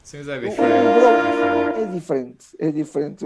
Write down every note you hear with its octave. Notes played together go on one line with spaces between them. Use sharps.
A#3 D4 E4 F4 A#4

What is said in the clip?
Sim, mas é diferente, o, diferente. É diferente, é diferente.